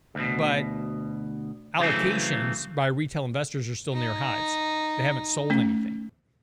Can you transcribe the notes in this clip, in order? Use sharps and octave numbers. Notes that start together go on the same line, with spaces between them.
D2 B2
C#3 E3 F#3 A3 C4
D#4
A3 C#4